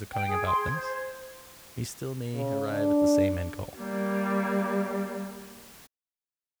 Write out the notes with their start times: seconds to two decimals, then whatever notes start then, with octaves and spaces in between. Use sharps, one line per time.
0.12 G5
0.27 G#4
0.46 C6
0.61 G#6
0.73 C5
2.34 C#3
2.72 D4
3.78 G3 A#3